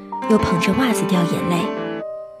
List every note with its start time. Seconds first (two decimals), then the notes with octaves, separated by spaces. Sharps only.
0.22 C4
0.39 A3
0.56 A3
0.73 A3
0.91 G3
1.14 D4
1.37 C4
1.59 A3
1.77 E3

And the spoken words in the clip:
又捧着袜子掉眼泪。